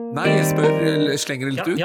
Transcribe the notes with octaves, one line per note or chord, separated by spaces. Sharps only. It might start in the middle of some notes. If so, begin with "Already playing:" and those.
Already playing: A#3
D#3 G3 C4 D5
A#4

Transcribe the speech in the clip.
Nei, jeg spør, eller slenger det litt ja, ut.